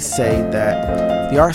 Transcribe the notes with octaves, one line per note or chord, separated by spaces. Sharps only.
F5
F#2 F3 A3 C4 D#5
D#5
D#5
D#5
F5
F#2 F3 A3 C4 D#5
D#5
F5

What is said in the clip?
say that the art